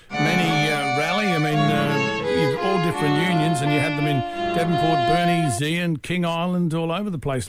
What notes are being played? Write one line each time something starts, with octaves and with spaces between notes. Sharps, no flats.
D2 C#3 G#3 D5 F#5
D5 F#5
D5 F#5
A2 F3 G#3 C#5 F5
A4 C#5
G#4 B4
F4 G#4
G#2 F#3 D4 F#4
F4
D4
F4
G#2 F#3 F4
F4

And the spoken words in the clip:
many uh, rally? I mean, uh, you've all different unions, and you had them in Devonport, Burnie, Zeehan, King Island, all over the place.